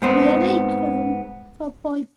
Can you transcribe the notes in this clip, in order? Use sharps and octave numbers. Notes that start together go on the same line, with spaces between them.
G#2 B3 C4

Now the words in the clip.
really cool about